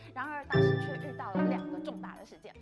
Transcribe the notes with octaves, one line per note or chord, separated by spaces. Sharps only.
A2 C#3 E3 G4 A6
F#3 D4 D#4